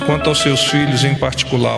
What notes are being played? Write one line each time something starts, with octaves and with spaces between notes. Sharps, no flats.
C#4
E5
E5
G4
D#3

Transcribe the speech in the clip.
Quanto aos seus filhos, em particular